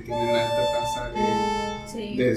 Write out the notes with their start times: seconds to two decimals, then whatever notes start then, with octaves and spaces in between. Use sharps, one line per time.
0.11 D5 A5
1.15 G#3 A4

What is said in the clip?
tienen alta tasa de, de